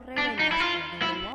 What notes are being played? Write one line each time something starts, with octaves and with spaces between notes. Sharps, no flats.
D4
D#4
E4
F4
E4